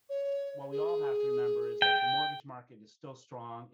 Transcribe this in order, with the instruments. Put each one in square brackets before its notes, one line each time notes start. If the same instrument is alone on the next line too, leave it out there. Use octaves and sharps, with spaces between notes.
[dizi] C#5
G#4
[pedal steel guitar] G5